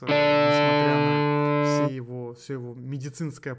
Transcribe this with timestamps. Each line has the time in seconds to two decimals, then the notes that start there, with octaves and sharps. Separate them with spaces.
0.09 D3 D4